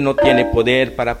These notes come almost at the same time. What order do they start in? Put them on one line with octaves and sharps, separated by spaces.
D5 E4 F5 D4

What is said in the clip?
no tiene poder para